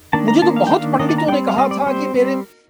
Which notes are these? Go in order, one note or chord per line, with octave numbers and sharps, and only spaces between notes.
D#3 A#3 D4 A5
A#5
D#3 A#3 D4 A5
F5
D#3 A#3 D4 G5
F5
D#3 A#3 D4 D#5
D5
A#5
G3 C4 G5
F5
G3 C4 D#5
D5
G3 C4 C5
G3 C4